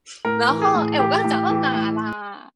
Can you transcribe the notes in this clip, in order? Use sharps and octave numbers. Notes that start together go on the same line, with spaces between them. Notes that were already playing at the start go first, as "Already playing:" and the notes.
A2 A#4
E3
G#4
A2
E3 G4
A2
E3
A2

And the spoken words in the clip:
然后哎、我刚刚讲到哪啦？